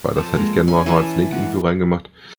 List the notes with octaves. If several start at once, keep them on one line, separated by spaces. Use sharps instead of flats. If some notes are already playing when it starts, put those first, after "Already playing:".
F2 A4 C5
G#3 A#3
C#4 G#5
E3 E5 G#5 A5 B5
G#3 F#5